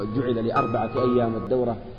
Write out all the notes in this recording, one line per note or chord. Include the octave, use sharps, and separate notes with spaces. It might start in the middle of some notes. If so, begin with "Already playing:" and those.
Already playing: A#2 C#6
A#2
A#2 D#6
A#2 C#6